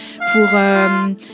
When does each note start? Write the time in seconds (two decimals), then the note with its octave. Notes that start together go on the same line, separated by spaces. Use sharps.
0.21 F5
0.74 F4